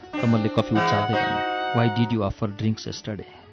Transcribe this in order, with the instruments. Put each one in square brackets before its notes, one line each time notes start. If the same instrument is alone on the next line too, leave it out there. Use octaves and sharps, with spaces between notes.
[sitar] C4 D4
[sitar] E3 G#3 C4 [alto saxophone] F#5
[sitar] D#4 F#4 C5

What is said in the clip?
कमलले कफी उचाल्दै भन्यो why did you offer drinks yesterday